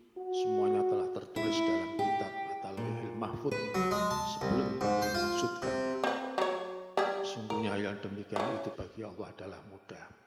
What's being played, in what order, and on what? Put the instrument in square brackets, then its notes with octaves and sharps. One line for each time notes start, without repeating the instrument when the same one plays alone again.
[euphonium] F#4
[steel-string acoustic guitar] E4
G4
A#2
B4
[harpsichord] F#3
G#3
A5
C2
G#2
C5
F4
C3
[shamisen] C4 B4
F#3 C#5
G3 G#4
A#4
E3 C#4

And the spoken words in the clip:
semuanya telah tertulis dalam kitab atau Lauhil Mahfud sebelum kami mewujudkannya Sungguhnya yang demikian itu bagi Allah adalah mudah.